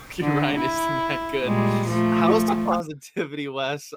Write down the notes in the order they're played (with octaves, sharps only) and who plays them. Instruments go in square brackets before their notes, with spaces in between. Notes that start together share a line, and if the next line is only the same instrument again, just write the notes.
[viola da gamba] D3
E4
A#2 G3 G#3
F3 A3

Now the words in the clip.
Ryan isn't that good. House of Positivity, Wes.